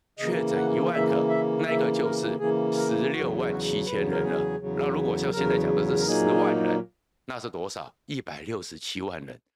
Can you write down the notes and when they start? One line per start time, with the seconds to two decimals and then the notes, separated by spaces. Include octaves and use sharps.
0.19 C#3 E3 A#3 D#5
0.55 F#5
0.92 C#3 E3 A#3 E5
1.29 E5
1.66 C#3 E3 A#3 E5
2.03 A#4
2.39 C#3 E3 A#3 G#4
2.77 A#4
3.12 E2 C#3 F#3 F#4
3.49 F#4
3.87 E2 C#3 F#3 B4
4.12 A#4
4.23 G#4
4.59 E2 C#3 F#3
5.32 E2 C#3 F#3 A#4
5.99 A#4
6.06 A#2 F#3 A#3 D#4 G#4